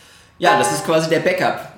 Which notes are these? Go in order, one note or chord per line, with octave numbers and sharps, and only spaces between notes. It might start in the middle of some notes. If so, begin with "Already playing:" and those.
G4 D5 G#5 C6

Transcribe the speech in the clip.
Ja, das ist quasi der Backup.